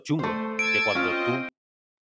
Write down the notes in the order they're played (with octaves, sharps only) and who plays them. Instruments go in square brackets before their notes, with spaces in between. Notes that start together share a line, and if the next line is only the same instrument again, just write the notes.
[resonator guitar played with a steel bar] A3 C5
[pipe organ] A5 E6 G#6 [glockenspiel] D7
[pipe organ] C4 C5 D#5 [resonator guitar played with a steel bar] C#4 F4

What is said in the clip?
chungo, que cuando tú,